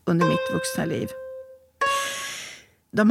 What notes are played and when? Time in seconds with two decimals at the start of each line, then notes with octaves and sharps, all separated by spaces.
0.21 C5
1.81 C#5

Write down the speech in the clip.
under mitt vuxna liv. De